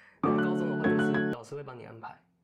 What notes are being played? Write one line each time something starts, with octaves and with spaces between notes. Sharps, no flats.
D3 F#3 A3 D6
F#6
D3 F#3 A3 G#6
F#6
G#6